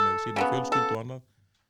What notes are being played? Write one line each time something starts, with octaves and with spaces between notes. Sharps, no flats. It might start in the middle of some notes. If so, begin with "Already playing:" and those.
Already playing: A4
C#3 F#3 B3
A4